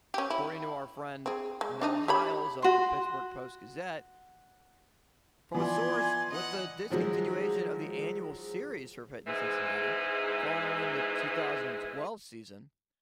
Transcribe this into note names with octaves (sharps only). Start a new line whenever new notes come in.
C#4 G4
E4
C4 G#4
G#3
D4 D#4 D#5
G4 C#5 B5
F#4 C6
E3 F3 B3 D5 G#5 C6
D#5 F#5
D#3 F3 F#3 G#3
E2 G#2 E3 G#3